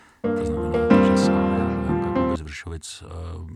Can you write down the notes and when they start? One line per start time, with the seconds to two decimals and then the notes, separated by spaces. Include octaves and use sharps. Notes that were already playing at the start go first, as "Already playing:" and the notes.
0.24 G2 A#3
0.57 F3
0.74 A#3
0.90 G2 G3 C4
1.23 F3
1.56 A#2
1.89 F3
2.15 C4